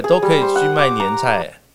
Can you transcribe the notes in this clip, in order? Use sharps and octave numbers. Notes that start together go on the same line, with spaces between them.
G#4
G3
C5
F#5
D6
A#5